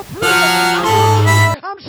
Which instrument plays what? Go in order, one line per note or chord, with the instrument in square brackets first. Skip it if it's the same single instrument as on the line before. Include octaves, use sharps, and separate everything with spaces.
[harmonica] F#3 F#5 F6 [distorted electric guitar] F4 C5
[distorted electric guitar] G#2 C6 [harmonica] A4
[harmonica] E5 B5